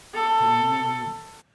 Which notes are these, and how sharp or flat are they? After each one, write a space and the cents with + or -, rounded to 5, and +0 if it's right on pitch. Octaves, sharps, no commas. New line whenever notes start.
A4 +15